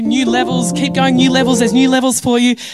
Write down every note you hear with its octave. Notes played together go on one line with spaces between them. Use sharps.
D4
F4
F3
D4
F3
F3
A#4
A#4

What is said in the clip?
new levels. Keep going, new levels. There's new levels for you.